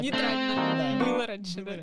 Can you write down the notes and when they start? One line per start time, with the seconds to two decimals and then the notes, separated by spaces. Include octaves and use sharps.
0.13 A3 C4 D4 A4
0.57 G3 A#3 D#4 F#4 A4
1.00 A#3 D4 F#4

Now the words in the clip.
Нейтрально. Да. Было раньше, Было, да.